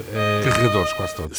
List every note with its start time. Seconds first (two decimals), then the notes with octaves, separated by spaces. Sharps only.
0.17 D#5
0.45 D#5